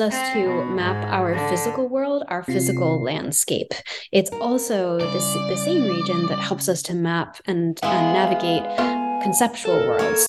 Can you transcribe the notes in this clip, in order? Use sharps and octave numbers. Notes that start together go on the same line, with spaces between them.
C4
B2
G#2
D3
C3 F4 C7
A#4
C#3 G3 E4 D5
G#3 E4 B4 F5 F#5
A3 B3 F4 F5 G#5
A4 A#4
A#3 C#5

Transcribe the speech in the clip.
us to map our physical world, our physical landscape. It's also this, the same region that helps us to map and, and navigate conceptual worlds